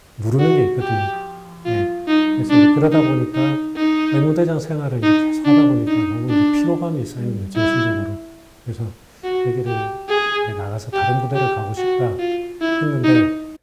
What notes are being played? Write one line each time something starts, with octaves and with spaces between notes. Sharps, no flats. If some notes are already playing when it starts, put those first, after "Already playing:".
F#4
G4
F4
D#4
D4
D#4
D#4
D#4
D#4
D4
D#4
D4
E4
F#4
G4
G#4
G4
G4
F#4
F4
E4
D#4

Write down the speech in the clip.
누르는 게 있거든요. 아. 예. 그래서 이제 그러다 보니까 의무대장 생활을 이제 계속 하다 보니까 너무 이제 피로감이 쌓이는 거예요, 음. 정신적으로. 그래서 여기를 이제 나가서 다른 부대를 가고 싶다 했는데